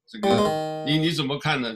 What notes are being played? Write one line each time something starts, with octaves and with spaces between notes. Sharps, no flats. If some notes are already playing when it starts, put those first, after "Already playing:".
G3
A#2
G#3
D#3